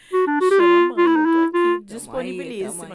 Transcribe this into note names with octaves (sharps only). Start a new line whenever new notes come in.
F#4
D4
F#4
G4
F4
F4
E4
D#4
E4
F4